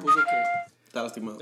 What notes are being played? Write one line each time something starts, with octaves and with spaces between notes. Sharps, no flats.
D#6
F6
F5